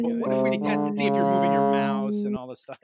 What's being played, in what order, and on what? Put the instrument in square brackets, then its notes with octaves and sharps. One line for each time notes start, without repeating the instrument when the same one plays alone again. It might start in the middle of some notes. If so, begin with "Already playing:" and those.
Already playing: [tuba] A#3
[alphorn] C3 [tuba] G#3
[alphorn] D3
C#3